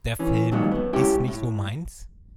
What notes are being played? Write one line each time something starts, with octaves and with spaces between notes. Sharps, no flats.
E3 C#4
G2 A#2 D#3 F3 F#3 G#3
F#2 B3
G#3 C#4 E4 G4
A2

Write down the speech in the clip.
Der Film ist nicht so meins,